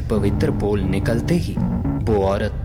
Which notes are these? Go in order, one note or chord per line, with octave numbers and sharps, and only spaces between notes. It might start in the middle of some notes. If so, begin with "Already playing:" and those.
G#2 D3
C#2 D3
B2 F3 F#3 A#3
D2 D3 C#4
E2